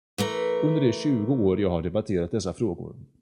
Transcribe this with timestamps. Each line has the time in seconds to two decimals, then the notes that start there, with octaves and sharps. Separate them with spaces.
0.18 E3 A3 A#4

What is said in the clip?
Under de 20 år jag har debatterat dessa frågor